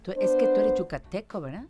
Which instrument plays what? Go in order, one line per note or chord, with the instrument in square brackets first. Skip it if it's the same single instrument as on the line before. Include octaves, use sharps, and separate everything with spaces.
[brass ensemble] B3 D4 C5